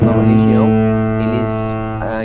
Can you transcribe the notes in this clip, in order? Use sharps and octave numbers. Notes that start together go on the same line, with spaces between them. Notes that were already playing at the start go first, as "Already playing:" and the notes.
A2 A3